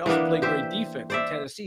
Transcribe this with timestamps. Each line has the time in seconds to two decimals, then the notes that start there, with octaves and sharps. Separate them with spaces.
0.06 E3 A#3 B3 D4
0.42 G4 C5 E5
1.10 C5 D5 E5